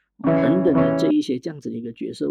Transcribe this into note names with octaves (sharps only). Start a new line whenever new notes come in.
C#3 E3 C#4
C#3 E3 C#4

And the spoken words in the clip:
哦，等等的这一些这样子的一个角色？